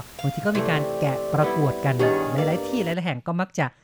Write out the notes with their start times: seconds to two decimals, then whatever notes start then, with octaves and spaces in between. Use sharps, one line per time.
0.19 F5
0.55 C3 E3 A3 D5
1.42 G3 B3 E4
1.99 E2 G2 D#3 C#4 G4 G#4 D#5
2.38 A#3 B4 D5 F5